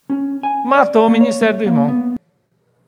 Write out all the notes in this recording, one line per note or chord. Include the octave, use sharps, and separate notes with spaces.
C#4
G#5
D5
A#3
C#5
A3
A#3
B3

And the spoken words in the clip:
matou o ministério do irmão.